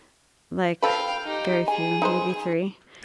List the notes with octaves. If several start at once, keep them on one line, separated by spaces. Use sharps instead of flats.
F3 A4 B4 F5 G5
D#4 G4
G#4 G#5
D#4 B4 C5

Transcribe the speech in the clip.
like very few, maybe three.